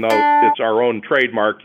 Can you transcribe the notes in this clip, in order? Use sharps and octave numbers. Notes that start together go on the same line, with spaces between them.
D4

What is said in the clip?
though it's our own trademark.